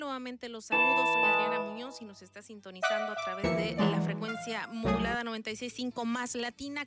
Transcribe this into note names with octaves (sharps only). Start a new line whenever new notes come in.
E3 A5
G#3
D#5 E5 F#5 D6 F#6 B6
E5 D6
D#2 E3 F3 A#3 E5 C#7
E3 F#3 G#3 D5
F5
C2 F#3 A3 G#4 D#6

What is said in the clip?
Nuevamente los saludos, soy Adriana Muñoz y nos está sintonizando a través de la frecuencia modulada 965 más Latina.